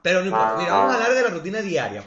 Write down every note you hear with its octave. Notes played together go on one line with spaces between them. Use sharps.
A2
G2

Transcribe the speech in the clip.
Pero no importa. Mira, vamos a hablar de la rutina diaria.